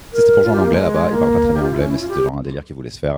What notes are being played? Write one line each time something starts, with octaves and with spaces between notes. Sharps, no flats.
A#4
F4
G4
A#3
G#3
A#3
G4
F4
E4
C#4
E4
F4
G4